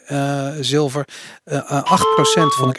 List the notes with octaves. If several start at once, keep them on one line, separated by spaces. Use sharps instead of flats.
B5
A4 C6
C#6
C3